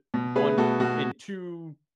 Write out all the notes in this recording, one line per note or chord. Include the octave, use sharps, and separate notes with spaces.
B2
A3 G#4 B4
B2 F#4 A4
B2 F#4